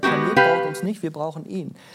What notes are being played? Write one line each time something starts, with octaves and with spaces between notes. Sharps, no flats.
G#3 B3 D#4 F#4 G4
G4 B4 F5